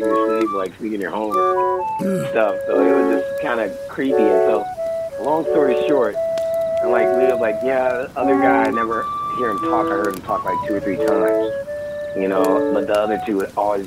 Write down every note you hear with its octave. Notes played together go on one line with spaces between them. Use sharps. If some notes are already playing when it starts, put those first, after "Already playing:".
Already playing: E4 A4 C#5
C#6
E6
D6
F#4 C#5 D6
B5
A5
C#5
C#4 F#4 A4
F#4 A4 C#5 D5
E5
F#5
E5
C#5
F#4 A4 C#5 D5
E5
F#4 C#5
C#4 G4 C#5 F#5
G5
A5
D6
D6
E4 B4
C#6
B5
D5
C#5
E4 A4 C#5 D5
E5
C#5
D5
D4 A4 C#5
F#5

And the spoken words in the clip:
in your sleeve, like sneak in your home or something stuff. So it was just kind of creepy. And so, long story short, I'm like, we were like, yeah, the other guy, I never hear him talk. I heard him talk like two or three times, you know, but the other two would always